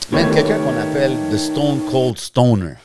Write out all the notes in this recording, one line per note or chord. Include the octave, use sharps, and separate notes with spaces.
D#3 A3 B3 G4 A#4 C#5